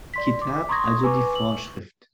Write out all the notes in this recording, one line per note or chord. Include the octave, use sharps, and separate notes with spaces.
D5 C6 B6
D6
A#5 C6 C#6 D#6 G#6 A#6
B4 G#5 C#6 D6
F#7